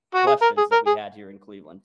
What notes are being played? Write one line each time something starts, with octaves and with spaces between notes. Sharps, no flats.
F#4
G#4
A#4
G#4
A#4
G#4